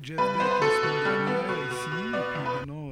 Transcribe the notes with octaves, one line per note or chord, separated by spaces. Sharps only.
G3 B4
B3 C5
B4
B2 A4
B2
G3
B3
B2
B2
B2
B3 D5
E2
B4